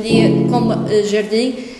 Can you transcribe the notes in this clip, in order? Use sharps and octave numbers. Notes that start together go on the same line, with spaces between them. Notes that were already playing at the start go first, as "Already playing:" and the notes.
C#3 F3 A3 E4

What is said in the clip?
dia como jardim,